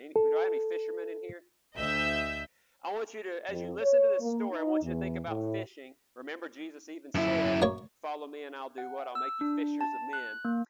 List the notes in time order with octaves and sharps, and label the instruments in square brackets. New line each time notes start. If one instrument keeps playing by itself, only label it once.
[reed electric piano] A4
[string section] D2 D#5 E5 E6 G6 B6
[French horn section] F2
C#5
A#3
D#4
E2
A2
[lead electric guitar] F#2 E4
[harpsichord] F#2 A#3 C#5
[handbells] F#5
E6
D4
A5
F#6
A#3